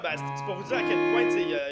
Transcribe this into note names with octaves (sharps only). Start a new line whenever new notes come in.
C#3
D#3 C#4 F4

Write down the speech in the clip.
ben, c'est c'est pour vous dire à quel point euh,